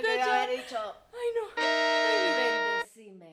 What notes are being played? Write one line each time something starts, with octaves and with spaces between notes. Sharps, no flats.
D#4 A#4 E5